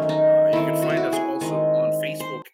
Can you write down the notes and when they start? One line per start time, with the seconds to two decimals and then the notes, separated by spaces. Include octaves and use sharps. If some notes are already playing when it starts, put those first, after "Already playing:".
Already playing: D#3 F#3 A3 C4 C#4
0.09 D#4
0.53 D#3 A3 C4 E4
0.82 F#4
0.90 E4
0.97 F#4
1.13 G#4
1.41 D#3 G#3 C4
2.20 C5